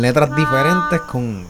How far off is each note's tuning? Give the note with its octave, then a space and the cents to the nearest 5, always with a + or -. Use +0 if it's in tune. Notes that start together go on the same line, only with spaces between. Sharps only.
D4 +30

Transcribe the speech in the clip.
letras diferentes, con,